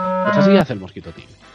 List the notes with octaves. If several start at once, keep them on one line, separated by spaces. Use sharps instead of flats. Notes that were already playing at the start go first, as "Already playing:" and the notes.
Already playing: F#3
G#3
G3